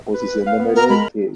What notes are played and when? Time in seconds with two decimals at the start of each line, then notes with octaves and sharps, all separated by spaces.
0.14 B4
0.46 F5
0.60 B3
0.75 A#4
0.89 G#3 B5